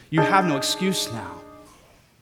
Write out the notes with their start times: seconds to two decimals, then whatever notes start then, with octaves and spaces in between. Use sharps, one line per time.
0.17 D4 D#4 G#4 A5 G6 A6